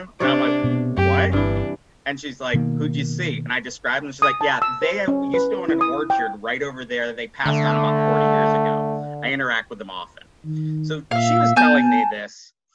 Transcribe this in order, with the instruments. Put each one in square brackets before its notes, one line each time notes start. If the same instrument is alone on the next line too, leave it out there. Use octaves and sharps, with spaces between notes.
[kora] C3 C#5 D5 [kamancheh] D4
[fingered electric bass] B2
[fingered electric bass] F#2 [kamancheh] G4
[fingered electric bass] G1 [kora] G2 E3 [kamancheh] D4
[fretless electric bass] B2 D#3 A#3
[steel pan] D#6
A5
E6
C5
C#4
B4
E4
D#6
G5
[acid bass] D3 [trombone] A3
[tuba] D#3
[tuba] A#2 [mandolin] E5 F5
[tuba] B3 [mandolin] G#5 A5 G6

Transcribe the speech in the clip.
And I'm like, What? And she's like, Who'd you see? And I described them. She's like, Yeah, they used to own an orchard right over there. They passed on about 40 years ago. I interact with them often. So she was telling me this.